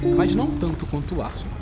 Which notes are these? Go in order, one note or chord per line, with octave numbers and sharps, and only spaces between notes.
C#3 D4 F4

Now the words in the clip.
mas não tanto quanto Asuna.